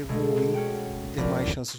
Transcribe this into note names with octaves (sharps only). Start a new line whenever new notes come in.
B2 G#3 A3
C#4 F#5 G5
A#1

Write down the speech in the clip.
evoluir e ter mais chances